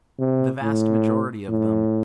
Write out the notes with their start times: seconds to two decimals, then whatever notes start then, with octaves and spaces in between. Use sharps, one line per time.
0.19 C3
0.62 A2
1.49 A2